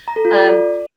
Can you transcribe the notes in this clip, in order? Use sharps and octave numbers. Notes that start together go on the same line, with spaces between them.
A#5
A4
F4
D5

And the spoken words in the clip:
um,